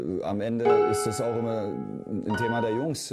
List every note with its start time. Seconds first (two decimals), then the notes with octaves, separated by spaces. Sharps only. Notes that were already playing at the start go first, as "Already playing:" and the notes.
0.65 G#4 F#5 E6
2.30 A#5 F#6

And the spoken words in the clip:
am Ende ist das auch immer ein Thema der Jungs.